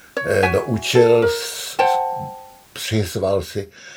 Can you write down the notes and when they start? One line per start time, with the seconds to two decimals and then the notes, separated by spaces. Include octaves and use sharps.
0.17 C#5
0.43 F#4 C#5 E5 G#5
0.95 A4
1.22 A#4
1.79 C5 F#5 G5 A5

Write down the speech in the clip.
eh, doučil, přizval si